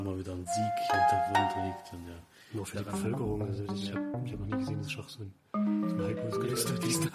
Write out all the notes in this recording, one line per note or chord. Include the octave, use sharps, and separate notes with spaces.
F5
G#4 G#5
G3 F#4 A#5
G3
C#3
G1
A2
G3
D4
B2
F#1
C4
D3
G#3
D#4
F3
B4
D#5
G4
A4
F3
E4
D#3